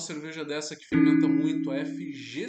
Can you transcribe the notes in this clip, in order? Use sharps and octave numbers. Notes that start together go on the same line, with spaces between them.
E3 C#4 D#4 E4